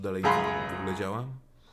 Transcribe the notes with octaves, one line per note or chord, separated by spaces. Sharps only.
C#2 F#2 G#4 F5 B5 C6